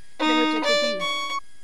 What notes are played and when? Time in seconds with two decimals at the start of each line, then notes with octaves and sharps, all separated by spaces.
0.19 D#4
0.64 D5
1.00 C#6